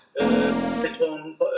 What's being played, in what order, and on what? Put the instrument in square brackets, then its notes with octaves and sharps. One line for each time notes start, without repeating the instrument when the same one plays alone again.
[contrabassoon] F1 [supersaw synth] A#3